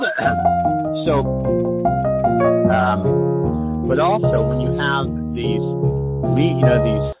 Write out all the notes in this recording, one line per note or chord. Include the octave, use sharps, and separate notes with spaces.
F2 F5
F#5
F5
D#3 F5
D#5
C2
C5
A#2 F3 C5
C5
C2 F5
D#5
A#2 F3 F5
C#5
D#5
F#2
C#3 F3
D#2
C#3 F3
C#2 D#5
C#3 F3
D#2
C#3 F3
C#2
C3 F3
C#2 D#5